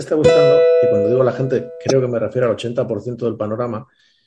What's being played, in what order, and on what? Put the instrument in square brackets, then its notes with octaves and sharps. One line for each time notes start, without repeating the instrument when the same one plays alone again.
[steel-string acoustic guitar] B4 E5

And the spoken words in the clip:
está buscando, y cuando digo la gente, creo que me refiero al 80% del panorama,